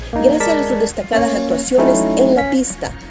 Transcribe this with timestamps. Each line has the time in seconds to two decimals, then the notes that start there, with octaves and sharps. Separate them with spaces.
0.13 A#3 D#4
0.40 G#3 A#4 D5 A5 B6
1.13 A#3 C#4 C#5
1.78 F#3 A3 C#4 D#4 E4
2.37 C#4 B6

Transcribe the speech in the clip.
gracias a sus destacadas actuaciones en la pista,